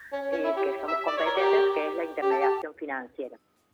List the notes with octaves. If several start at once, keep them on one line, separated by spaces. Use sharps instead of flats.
C#4
C#4
E4
G4
E5
D5
C#5
A#4
G4
G4
A4
G4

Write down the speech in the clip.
eh, que somos competentes, que es la intermediación financiera.